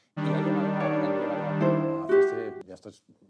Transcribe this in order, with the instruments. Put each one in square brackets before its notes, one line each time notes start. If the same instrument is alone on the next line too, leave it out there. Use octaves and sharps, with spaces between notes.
[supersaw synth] D#3 G3 D4
[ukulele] C#5 D5
E4 C5
F#4 G4